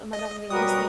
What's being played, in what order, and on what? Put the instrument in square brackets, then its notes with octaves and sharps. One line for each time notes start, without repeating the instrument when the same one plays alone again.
[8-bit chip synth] D#5
[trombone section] B2 F#3 G3 [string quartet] F#4 A#4 B4 [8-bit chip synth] D#6